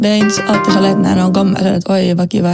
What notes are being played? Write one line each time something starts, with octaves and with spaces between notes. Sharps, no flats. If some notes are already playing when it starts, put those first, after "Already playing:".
G3 G4
G3 G4
D#3 F4
C4 D#4
D#3
D#3
G2
C4
G3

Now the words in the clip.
Det är inte alltid så lätt när någon kommer och säger att oj vad kiva